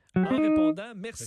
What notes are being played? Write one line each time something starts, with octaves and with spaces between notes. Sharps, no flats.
F#3
G4
C4
D#4